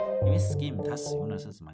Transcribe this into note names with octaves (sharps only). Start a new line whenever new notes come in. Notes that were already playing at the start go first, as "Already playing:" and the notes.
Already playing: G3 C5 D#5
G2
D3
D3
D3